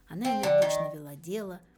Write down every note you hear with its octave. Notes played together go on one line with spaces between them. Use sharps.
C4
D3
D#3